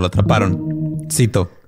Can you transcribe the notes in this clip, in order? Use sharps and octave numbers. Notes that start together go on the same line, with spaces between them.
G2
E3
A#3
D#3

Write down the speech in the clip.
lo atraparon. Cito,